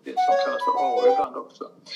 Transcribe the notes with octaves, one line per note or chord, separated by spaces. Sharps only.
F#5
C#5
B5
F#5
B4
G5